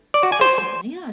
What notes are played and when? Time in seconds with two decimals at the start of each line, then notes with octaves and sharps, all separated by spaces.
0.14 D5
0.23 F#4
0.32 G#5
0.41 C5